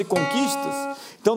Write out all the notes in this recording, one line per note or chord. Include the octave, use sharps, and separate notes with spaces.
C#4